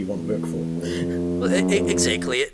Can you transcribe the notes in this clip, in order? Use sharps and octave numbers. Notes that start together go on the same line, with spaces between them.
E2
F2
F#2
F2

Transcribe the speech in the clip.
you want to work for. well, I- exactly.